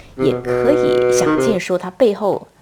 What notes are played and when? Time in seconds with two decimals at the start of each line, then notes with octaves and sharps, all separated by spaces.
0.18 C3
0.28 B2
0.46 B2
1.26 D#3
1.37 C3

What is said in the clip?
也可以想见说，它背后。